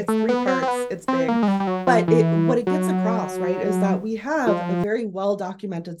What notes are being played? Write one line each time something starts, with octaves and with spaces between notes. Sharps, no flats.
A3
B3
C4
C4
B3
C4
A#3
G#3
G3
G3
F#3
F3
E3
F#3
F3